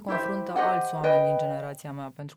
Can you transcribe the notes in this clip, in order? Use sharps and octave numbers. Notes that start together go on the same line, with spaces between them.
E4 G4 C5 E5
G4 C5 D#5 F#5
B4 D#5 G5